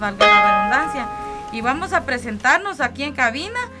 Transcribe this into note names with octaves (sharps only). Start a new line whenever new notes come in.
G#4 D#5